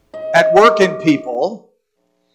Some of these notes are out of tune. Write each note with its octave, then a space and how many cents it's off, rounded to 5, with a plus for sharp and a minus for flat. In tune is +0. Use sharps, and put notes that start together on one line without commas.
D#5 +25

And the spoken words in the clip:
at work in people,